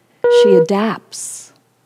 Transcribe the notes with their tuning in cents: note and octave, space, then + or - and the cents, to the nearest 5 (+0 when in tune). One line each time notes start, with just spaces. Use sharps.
B4 -45